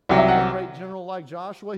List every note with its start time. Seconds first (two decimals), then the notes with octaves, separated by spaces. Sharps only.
0.09 C2 C3 F#3
0.18 E5
0.28 F#5